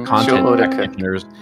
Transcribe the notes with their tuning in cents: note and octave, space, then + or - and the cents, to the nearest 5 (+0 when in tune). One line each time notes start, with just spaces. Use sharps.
C4 +20